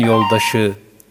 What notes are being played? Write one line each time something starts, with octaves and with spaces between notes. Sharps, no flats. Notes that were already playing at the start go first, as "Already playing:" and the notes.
G5
C6
A#5